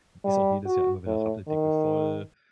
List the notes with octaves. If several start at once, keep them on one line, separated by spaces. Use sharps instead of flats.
G3
F#4
A2
D#3